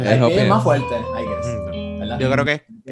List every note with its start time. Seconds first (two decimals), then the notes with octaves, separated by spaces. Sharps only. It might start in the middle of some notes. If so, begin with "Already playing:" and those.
Already playing: G3
0.09 E5
0.32 B2 C5
0.79 E2 B4
1.03 C5
1.26 E2 D5
1.74 G#3
2.20 B2